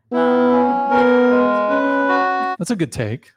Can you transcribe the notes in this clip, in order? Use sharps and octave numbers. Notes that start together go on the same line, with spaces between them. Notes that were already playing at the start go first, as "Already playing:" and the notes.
B3 E4
C#4
B3 A#4
G#3
C#4 B4
F#4